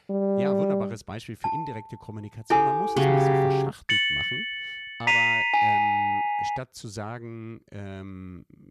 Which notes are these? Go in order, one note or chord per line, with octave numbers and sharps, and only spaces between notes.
G3
A5
E4 G4 A4 G#5
C#3 F#3 G4
A6 C#7 F#7
A#5 B6 C7 D#7 F7
G#5